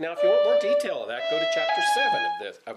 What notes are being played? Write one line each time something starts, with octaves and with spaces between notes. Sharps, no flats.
D5
E5
G#5